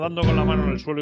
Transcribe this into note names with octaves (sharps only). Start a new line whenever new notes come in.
B1 B2 E3 G3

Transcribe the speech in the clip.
dando con la mano en el suelo